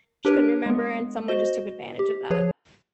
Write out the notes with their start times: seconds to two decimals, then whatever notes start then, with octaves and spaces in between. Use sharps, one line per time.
0.25 D4 G4 A#4 B4 C#5
0.66 G#3 B3
1.28 F#4 C5 D#5
1.99 G4
2.30 F3 G#4 B4 C#5